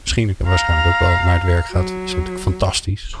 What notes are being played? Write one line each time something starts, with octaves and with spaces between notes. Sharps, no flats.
F5 A#5
F#3